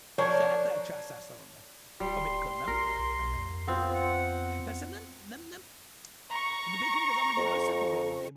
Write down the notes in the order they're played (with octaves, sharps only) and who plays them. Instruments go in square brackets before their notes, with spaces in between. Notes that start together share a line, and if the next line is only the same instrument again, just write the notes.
[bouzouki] F3 D4 A#4 [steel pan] C#5
[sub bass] D#1 [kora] G3 [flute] C6
[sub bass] A#1 [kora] A#4
[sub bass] B1
F2
[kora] B3 C4 F4
[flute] F#5
[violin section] A#5 C#6
[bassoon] F2